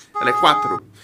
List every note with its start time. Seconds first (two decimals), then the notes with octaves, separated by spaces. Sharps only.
0.15 G#4